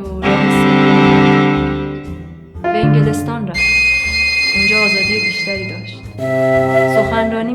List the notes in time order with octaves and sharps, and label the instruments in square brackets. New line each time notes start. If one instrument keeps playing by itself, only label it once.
[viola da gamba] D3 G3 C4
[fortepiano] F4
[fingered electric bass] D3
[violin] C7 D#7
[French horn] C3 [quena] E5